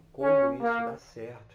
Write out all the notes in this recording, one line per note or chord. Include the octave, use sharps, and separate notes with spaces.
C#4
A#3